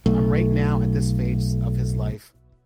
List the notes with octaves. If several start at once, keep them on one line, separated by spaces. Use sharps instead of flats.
B1 A3